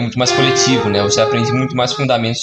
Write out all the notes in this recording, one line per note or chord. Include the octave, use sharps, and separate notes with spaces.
F4 G4
A#4
G#4
G#4